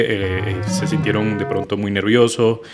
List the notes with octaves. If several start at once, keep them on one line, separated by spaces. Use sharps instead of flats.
F#2
G#2
G#2
F#3
D#3
D#3
C#3